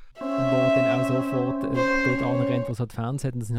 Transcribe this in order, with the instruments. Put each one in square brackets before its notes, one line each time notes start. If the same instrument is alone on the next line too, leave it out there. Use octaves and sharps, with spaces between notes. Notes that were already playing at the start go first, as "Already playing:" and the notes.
[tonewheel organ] C4 C#4 [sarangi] E5
[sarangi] C5
C#5